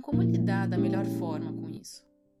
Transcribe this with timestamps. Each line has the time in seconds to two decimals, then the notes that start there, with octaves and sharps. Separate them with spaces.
0.12 A#2 F3 A#3 C#4 E4
0.76 G#3 C#4 E4 G4